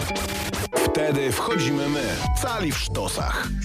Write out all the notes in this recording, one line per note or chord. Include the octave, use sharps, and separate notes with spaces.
G3 G#5 D7
D4 E4 F#4 G#4 A4 B4
E3 A4 E6 F#6 B6 G7
F#5 B5